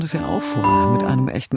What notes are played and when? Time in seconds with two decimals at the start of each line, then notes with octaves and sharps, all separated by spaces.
0.12 D4
0.64 G3 B5